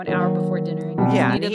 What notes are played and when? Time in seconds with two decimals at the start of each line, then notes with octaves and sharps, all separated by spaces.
0.07 D#3 F#3 A#3
0.98 B2 G3 C4